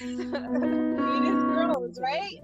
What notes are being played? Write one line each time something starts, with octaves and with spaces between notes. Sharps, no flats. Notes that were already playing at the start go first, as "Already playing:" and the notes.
Already playing: B3
B3
D#4
D#4
C#4
B3
D#4
C#4
D#4